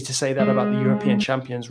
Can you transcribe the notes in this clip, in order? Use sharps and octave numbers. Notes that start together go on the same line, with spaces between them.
G#3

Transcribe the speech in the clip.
to say that about the European champions